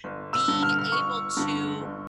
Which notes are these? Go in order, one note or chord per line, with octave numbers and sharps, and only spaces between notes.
G1
E6
G2 D3
F6
F6
G1 C#6
G2 D3
G1